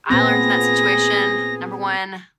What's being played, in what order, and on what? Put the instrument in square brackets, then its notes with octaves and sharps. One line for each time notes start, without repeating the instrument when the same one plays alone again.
[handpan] A#2 B3 C4 [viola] G#4 [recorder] A#6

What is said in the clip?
I learned in that situation number one,